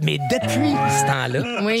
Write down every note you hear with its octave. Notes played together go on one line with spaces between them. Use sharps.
F#5
E5
A2 D5
F#5
C#3 G#5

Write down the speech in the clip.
Mais depuis ce temps-là, Oui.